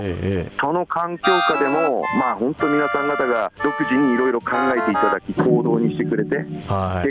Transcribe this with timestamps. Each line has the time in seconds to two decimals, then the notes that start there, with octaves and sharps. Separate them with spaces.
1.24 F5 G5 D6 D#6 F6
1.53 C#4 E4 E5 E6
2.03 A5 C6
2.60 D5 F5
3.59 A4 D5
4.53 C#4 F4 G#4 F#5
4.76 A3 F4
4.94 C#4 D#4 G#4
5.37 D#3 E3 F#3 A3 D4 F#4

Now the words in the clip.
ええええええ。その環境下でも、まあ、本当、皆さん方が独自にいろいろ考えていただき、行動にしてくれて、はい。